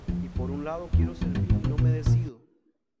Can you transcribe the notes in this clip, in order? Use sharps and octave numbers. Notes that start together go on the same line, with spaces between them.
F2
F2
E2
F2
G2
G#2
C3
B2
A#2